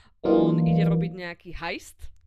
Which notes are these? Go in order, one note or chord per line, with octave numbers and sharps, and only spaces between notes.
E3 F#3 A#3 D4 D#4 F4